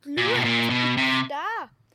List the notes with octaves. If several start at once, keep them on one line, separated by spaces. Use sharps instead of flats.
A#2
B2
A#2
B2
C3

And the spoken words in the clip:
Schau, es bleibt stehen.